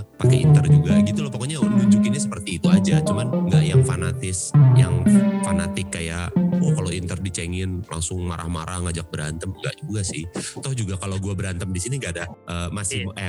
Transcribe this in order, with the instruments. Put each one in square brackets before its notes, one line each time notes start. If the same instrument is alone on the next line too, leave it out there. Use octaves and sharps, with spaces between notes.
[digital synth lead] B2
C3
D#3
D3
D3
G#3
G#3
G3
G#3
F3
G3
D#3
G#3
G3
F3
D#3
C3
D3
C3
B2
C3
G#3
G3
F3
F3
D#3